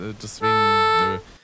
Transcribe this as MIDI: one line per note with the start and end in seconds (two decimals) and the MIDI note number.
0.43 1.16 69